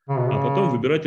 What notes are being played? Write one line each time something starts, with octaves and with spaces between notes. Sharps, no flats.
C#3
B2
C#3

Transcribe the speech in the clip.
а потом выбирать